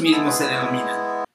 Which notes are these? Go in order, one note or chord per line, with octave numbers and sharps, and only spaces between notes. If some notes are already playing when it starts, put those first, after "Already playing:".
G#4
G#3 B3 E4 A4
G#4 B4
B4 D5
C#5 E5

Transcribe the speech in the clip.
mismos se denominan,